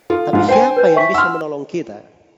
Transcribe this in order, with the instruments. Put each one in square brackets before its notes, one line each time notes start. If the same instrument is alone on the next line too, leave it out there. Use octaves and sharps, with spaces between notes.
[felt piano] F4 [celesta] A4
[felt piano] G#2 F4 [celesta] D4
[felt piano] C5 G5 G#5
[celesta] B4 G6
E5 C#6 B6
[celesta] F#5 C6 [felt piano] E6 F6